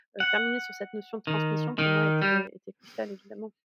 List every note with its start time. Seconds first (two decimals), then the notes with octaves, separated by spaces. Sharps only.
0.20 F#5
1.27 D#3
1.78 D#3
2.22 G3